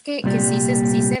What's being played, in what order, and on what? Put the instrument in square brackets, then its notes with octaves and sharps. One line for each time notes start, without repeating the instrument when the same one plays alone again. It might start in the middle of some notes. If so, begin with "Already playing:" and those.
[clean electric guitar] C2 A#2 G3